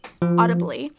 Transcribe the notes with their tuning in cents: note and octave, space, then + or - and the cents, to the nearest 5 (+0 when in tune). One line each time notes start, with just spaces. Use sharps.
F3 -20 F4 +0